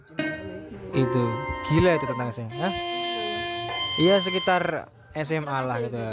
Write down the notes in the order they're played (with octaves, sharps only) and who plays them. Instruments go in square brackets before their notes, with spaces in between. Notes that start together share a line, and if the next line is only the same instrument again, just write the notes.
[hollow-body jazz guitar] D#4
[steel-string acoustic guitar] C4 D4 [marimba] F4 F#4 [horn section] A#5 C6
[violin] F4
C6